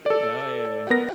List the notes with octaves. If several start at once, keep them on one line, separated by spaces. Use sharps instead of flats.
A4 D5
B3 A#4 A#6